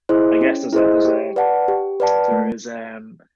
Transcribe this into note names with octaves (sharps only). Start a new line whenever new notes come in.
E4 G#4 C5 D#5
C#4
E4 G#4 C5 D#5
G4
B4 D5 F#5 A5
G4
B4 D5 F#5 A5
A3